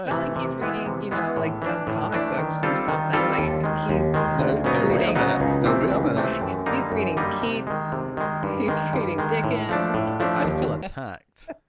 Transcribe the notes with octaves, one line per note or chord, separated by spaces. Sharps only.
C3 E3 A3
C3
E3 G#3 B3
C3
E3 G#3 B3
A2
E3 A3 D4
A2
E3 A3 D4
D#3
G3 C4 F4 A4
D#3
G3 C4 F4 A4
D#2
D#3 G#3
D#2
D#3 G#3
D2
C#3 F#3 B3 D#4
D2
C#3 F#3 B3 D#4
C#2
C3 E3 A3 C4
C#2
C3 E3 A3 C4
F#2
D3 G3 A#3 D#4
F#2
D3 G3 A#3 D#4
C3
D#3 G#3
C3
D#3 G#3
G2
D#3 G#3
G2
D#3 G#3
A2
F3 A3 D4
A2
F3 A3 D4
D#2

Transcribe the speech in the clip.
it's not like he's reading you know like dumb comic books or something like he's no, no, wait a minute. No, wait a minute. he's reading keats he's reading dickens I feel attacked.